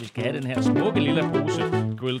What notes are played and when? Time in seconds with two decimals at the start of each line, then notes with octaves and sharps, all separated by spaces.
0.17 B2
0.56 A2 C4
0.65 B3 D4
0.76 E3 D4 F#4
0.85 C4
0.94 A2 B3 D4
1.08 C4 E4
1.15 E3
1.20 D4 F#4
1.34 A2 E4 G4
1.47 F#4 A4
1.54 E3
1.60 F#4 A4
1.72 A2 F#4 A4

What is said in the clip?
vi skal have den her smukke lille pose grilled